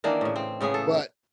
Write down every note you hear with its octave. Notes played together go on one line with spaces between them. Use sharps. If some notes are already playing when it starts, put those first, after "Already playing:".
D#3 E3 A#3 D4
A2 C#3
C4
A2 C#3 B3 G#4
A4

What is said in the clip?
But